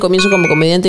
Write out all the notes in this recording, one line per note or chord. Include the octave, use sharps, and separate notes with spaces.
C#6 F#6 D#7
D7
C#7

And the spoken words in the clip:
comienzo como comediante